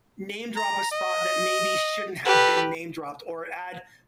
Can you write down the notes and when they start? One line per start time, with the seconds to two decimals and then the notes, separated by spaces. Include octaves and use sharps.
0.56 A#5
0.92 D#5
2.25 G4 A4 B4